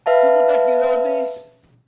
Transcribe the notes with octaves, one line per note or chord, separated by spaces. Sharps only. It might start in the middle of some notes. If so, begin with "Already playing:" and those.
B4 E5 F5 A5